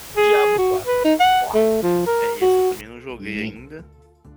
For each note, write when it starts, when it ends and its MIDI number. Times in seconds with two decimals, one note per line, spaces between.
0.17 0.58 68
0.58 0.77 66
0.87 1.04 71
1.05 1.14 63
1.20 1.43 78
1.54 1.81 57
1.83 2.06 53
2.07 2.34 70
2.42 2.70 66